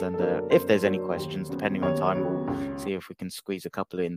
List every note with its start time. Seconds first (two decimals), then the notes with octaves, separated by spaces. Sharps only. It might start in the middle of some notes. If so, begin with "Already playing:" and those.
Already playing: F#2 A4
0.14 A4
0.18 D3 F#3 A#3 A#4
0.51 F#2 C5
0.84 D3 F#3 A#3
1.16 D#2
1.49 C#3 F#3 B3
1.82 D#2 C#5
2.15 C#3 F#3 B3
2.48 C#2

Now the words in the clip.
And uh, if there's any questions, depending on time, we'll see if we can squeeze a couple in.